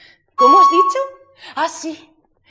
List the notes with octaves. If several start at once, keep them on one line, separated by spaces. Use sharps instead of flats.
C#6